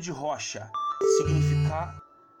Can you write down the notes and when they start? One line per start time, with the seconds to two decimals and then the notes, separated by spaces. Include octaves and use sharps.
0.74 D6
1.01 G4 A4
1.25 F2 D3